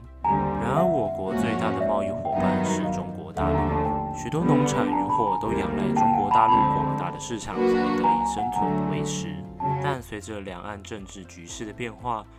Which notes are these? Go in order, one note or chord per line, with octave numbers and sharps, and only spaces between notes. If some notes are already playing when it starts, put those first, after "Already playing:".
D#2 D3 G3 C4 G#5 A#5
E5 F#5
G#2 F3 A#3 C#4 F#4
D5 E5
G5
G2 D#3 F#3 B3 D#4 E5 F#5
D#5 F5
D#2 D3 F3 A3 E5 F#5
G#5 A#5
A5
G#5
G5 A5
D3 G3 B3
A5
G#5 A#5
A5 B5
G#5 A#5
D2 C3 D#3 G3 A#3
G5 A5
F#5 G#5
A5 B5
D2 D3 F3 G#3 C4 A5 B5
F#3 A#3 D4 F#4 B4
G#5 A#5
G#5 A#5
F#5 G#5
D3 F#3 A3 G#5 A#5
C#3 F#3 A5
G#5